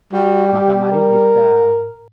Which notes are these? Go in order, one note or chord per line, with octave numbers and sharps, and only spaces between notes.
G3 F#4
G4
A#4